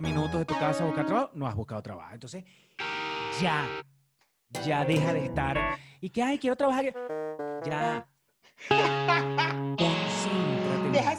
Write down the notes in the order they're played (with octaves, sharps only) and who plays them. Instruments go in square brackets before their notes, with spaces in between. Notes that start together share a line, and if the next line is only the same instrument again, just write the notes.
[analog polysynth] E2 G#5
C#4 D#4
[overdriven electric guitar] G4 A#4
[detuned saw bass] E3 [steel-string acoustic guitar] G3 F#5 [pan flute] D5
[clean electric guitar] D#3 [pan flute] C5
[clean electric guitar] B1 [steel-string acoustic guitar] G#2 E3 [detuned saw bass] C#4
[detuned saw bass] D2
[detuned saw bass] G1 [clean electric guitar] D4 E4 C#5 [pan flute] E5
[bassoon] B3
D#3
D3
E3
[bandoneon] A#3 [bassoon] F4
[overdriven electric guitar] C#3 [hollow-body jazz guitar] G#4
[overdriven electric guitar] F#3 G#3